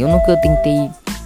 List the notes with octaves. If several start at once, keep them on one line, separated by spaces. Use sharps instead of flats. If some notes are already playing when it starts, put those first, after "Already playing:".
E5